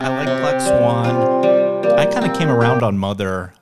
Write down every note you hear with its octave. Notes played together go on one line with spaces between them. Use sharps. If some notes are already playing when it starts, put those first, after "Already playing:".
Already playing: C3
C3 C4
G3
C4 F4
G3
G3 A#3
C4
G4